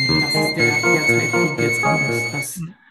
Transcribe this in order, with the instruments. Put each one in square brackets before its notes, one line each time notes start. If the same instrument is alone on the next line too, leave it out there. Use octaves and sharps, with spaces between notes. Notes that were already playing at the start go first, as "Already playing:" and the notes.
Already playing: [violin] C7
[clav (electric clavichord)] D#2
D#3 G#3
[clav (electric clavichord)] A#2 [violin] C#7
[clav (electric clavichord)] F3 A#3 F4
A#2
F3 A#3 F4
[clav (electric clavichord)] A#2 [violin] C#7
[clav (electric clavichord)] G#3 C#4 G#4
A#2